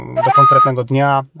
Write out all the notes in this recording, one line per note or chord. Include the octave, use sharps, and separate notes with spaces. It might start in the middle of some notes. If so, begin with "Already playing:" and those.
E5
A#5
G5
D#6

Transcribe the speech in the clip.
do konkretnego dnia